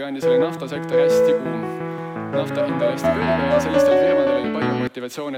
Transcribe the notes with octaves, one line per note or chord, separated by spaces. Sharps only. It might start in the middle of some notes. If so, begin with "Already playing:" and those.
E3 B4
E3
E3
E3
E3 B4
A3
A3
E3
F#4
E3
E3
A2
C#3 C#5
C#4
D5
E3
D5
C#4
E2 E5
E2
E5
C#4
D5
C#4
D4 C#5
F#4
D4
D4
A3
B2